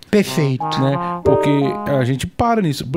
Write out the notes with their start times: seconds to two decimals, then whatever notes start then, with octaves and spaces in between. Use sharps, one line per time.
0.25 C3
0.60 D#3 G#5
0.91 F3
1.25 D#4 G4 A4 D5
1.61 G#3 F5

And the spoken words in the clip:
Perfeito. Né? Porque a gente para nisso.